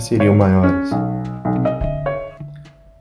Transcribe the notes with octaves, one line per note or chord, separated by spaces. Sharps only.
C#5
C#4
B1
B1
D#5
C#5